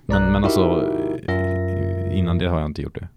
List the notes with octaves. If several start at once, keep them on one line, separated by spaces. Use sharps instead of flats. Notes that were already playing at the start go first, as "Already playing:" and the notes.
B1 D5 A#5 F#6
D#4 E4 F#4 G4 A#4 E5
F#2 F4 A#4 E5 A#6